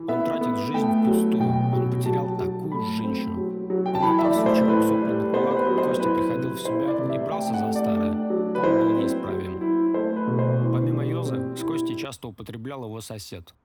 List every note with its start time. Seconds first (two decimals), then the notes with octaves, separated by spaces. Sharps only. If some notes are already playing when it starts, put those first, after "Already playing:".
Already playing: E3
0.09 B3 E5
0.41 B3
0.74 A3 G5
1.07 F#3
1.40 B2 G5
1.73 F#3
2.06 F#3 A5
2.38 F#3
2.72 A3 B5
3.04 C4
3.37 F#3
3.70 F#3
3.86 G5
3.95 A5
4.02 E3 B5
4.19 E5
4.25 D5
4.36 A3
4.46 C5
4.68 A2 B4
5.01 G3
5.34 B3 C5
5.51 C5
5.56 B4
5.67 F#3
5.78 C5
6.00 E4 B4
6.33 C3
6.65 E4 C5
6.88 D5
6.99 C3
7.10 E5
7.31 A3 G5
7.54 F#5
7.64 A3
7.75 D5
7.98 D4
8.30 F#3
8.55 B4
8.63 E4 C5
8.96 C4
9.29 F#3
9.61 E4
9.94 A3 C5
10.16 B4
10.27 B2
10.39 C5
10.60 E3
10.93 G3
11.26 C4
11.58 E4